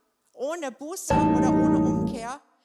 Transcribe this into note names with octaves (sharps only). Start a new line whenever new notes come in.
A1 F#2 G3 A#3 D#4 C#5 A5